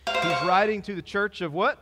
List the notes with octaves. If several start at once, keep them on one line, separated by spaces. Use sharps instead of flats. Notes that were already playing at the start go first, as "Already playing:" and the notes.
F5
C5
F5
C#6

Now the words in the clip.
He's writing to the church of what?